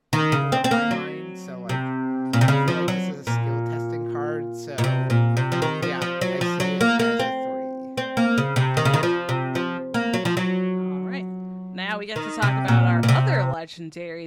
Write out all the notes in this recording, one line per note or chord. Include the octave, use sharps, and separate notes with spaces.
D#3
C#3
C4
C4
A#3
F#3
C3
A#2
C3
C#3
F3
F#3
A#2
A#2
C3
A#2
C3
F3
D#3
F3
F3
F#3
F3
F#3
A#3
A#3
C4
C4
A#3
C#3
C3
D#3
C#3
D#3
F3
C3
F3
A#3
F#3
F3
F#3
D#3
C3
A#2
A#2
C3